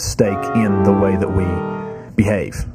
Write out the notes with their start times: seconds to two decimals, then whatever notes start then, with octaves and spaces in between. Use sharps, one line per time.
0.23 D2 C#3 F#4 G#4 D#5 F5
0.64 G3 A3 E4 G4
1.20 D#3 G3 A3 A4 A#4 D#5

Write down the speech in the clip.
stake in the way that we behave.